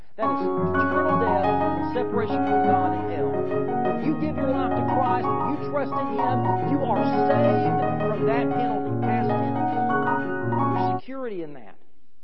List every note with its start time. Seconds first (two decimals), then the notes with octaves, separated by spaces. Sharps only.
0.22 C#4 G#5 C#6
0.40 F#3
0.57 F#2
0.74 C#4 C#6 F#6
0.91 F#3 C#6 F#6
1.09 F#2 G#5 C#6
1.26 F#3 F#5 A#5
1.43 C#3 D#5 G#5
1.60 D#4 D#5
1.77 D#4
1.95 G#3
2.12 G#2
2.30 C#4 F#5
2.47 G#3 F#5
2.64 G#2 F#5
2.81 D#4
2.99 G#3
3.16 C#3
3.33 F#3 D#5
3.51 C#3 D#5
3.67 A#3 F#5
3.85 A#3 D#5
4.02 D#3
4.20 F#2
4.38 C#4 D#5
4.54 F#3 F#5
4.71 A#2 D#5 G#5
4.88 D#4 F#5 A#5
5.06 F#3 A#5 D#6
5.23 C#3 G#5 C#6
5.40 F#3 A#5 D#6
5.57 C#3
5.75 C#4
5.92 C#4 G#5 C#6
6.09 G#3
6.19 F#5 A#5
6.27 A#2
6.44 F#3 F#5 A#5
6.62 D#3
6.79 A#3
6.96 C#4 D#5 G#5
7.13 G#3 F#5
7.30 A#2 D#5
7.44 D#5
7.47 G#3 F#5
7.65 D#3 F#5
7.82 D#2 D#5
8.00 G#3 D#5
8.18 C#3
8.34 C#4
8.51 C#4 F#5
8.69 G#3
8.86 A#2
9.03 A#3 F#5
9.20 C#3
9.29 D#5 G#5
9.38 C#4
9.55 D#4 F#5
9.73 A#3 F#5
9.89 C#3 C#6 F#6
10.03 F#6
10.06 C#4 A#5 D#6
10.25 F#3
10.41 A#2
10.52 A#5
10.58 C#4 G#5 C#6
10.75 F#3 F#5 A#5